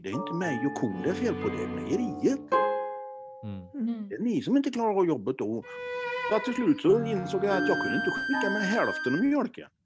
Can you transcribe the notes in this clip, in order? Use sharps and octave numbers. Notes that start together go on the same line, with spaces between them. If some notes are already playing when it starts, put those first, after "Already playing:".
D3 C#5 A#5 D6
A2 D3 G#5 A6
A#1 F#2 D3 B3
B1 D#6 C7
D2 D#4 F#5
G#4 C5
B4
F#2 D3 F#3 A#3
D4 F#4 G#4 G6
C4 D#4 A5 B5 A#6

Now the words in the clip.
Det är inte mig och kon det är fel på, det är mejeriet. Mm. Mm. Det är ni som inte klarar av jobbet då. Så att till slut så insåg jag att jag kunde inte skicka med hälften av mjölken.